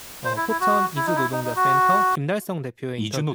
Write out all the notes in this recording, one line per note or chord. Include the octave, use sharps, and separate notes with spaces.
C5
E4
E4
F#4
E4
D#4
E4
D#4
D#4
F#4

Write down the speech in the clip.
어, 포천 이주 노동자 센터 김달성 대표의 이주 인터뷰.